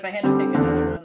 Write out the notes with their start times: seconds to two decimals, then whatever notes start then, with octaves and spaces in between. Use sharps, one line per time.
0.23 D3 G3 C4 G4
0.55 E2 D3 A3